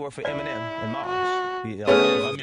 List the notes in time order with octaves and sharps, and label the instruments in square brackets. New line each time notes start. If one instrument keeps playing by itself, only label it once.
[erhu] E4 [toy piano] D5
[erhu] F#4
[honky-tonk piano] A3 B3 C#4 [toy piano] G#4 B4 [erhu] D#6